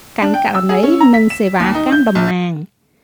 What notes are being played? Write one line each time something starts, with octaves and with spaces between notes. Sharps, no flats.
D4
G5
E6
G#4
C#4
A#5
B6
E7
D#2
D#4
G6
A#1